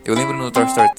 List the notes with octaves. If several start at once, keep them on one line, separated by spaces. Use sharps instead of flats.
E4
C4
G#5